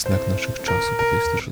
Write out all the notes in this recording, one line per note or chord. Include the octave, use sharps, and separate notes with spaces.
C5
A#4
A#4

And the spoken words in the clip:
znak naszych czasów i to jest też